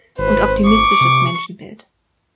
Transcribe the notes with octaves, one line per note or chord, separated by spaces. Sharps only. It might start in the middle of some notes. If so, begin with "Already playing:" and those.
G#1 B4 C5
C#6 D6
C3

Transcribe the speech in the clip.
und optimistisches Menschenbild.